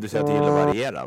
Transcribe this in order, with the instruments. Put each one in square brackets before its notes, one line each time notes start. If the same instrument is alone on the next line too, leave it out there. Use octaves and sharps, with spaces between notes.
[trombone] D3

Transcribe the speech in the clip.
du säger att du gillar att variera.